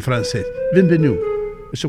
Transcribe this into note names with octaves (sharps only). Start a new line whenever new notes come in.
B4
B4
C5
B4
A4
G#4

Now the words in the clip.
francés. Bienvenue. Eso